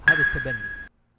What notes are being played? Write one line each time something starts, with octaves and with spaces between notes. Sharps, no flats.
G#6